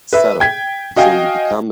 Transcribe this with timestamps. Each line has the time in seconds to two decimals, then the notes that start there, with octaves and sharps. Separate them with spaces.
0.13 B4 E5
0.40 G5 G#6 B6
0.96 F#4 D#5 F5 G5 G#5